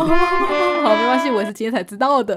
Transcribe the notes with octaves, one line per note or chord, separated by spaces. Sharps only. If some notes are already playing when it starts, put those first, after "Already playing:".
F4
D4
E4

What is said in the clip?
哦， 好，没关系，我也是今天才知道的。